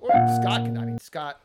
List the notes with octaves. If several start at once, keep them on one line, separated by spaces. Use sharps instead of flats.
F5
A#2 F#5